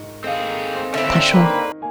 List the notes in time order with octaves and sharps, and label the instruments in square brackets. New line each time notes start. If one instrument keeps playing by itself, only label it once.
[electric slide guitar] C4 G#4 [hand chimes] A4 D#5 F5
[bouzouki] D3 C4 [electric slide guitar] C#4 E4 [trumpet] E5
[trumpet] A#3 [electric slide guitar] B4